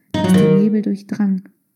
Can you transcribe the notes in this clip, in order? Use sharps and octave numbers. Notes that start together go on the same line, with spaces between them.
D#4
F#3
D#3